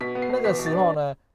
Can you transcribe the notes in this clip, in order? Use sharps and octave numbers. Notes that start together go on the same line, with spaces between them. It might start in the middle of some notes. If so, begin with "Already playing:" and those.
B2 B6
B3
C7
B2
E2 B6
B2
A6
D4